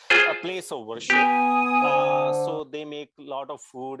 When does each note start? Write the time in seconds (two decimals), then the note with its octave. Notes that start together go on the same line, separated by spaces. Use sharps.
0.10 F4 G#4 C5
1.10 B3 G4 G#5 D#6
1.82 D3 C5